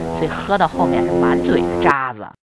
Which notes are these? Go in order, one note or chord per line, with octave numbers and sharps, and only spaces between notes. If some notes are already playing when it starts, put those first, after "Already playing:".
Already playing: E2
F2
F2
F2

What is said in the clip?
所以喝到后面是满嘴的渣子。